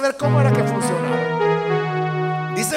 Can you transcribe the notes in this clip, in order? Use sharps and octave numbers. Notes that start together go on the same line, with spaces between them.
B2 G#3
C#3 A#3
D#3 B3
E3 A#4
G#4
D#3 F#4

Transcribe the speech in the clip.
ver cómo era que funcionaba. Dice